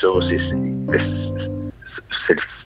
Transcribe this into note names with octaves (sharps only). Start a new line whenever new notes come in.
F2 D3 F3 C4 C5
C3 G3 C4
G2 D#3 B3 D4 C5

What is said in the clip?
ça. C'est,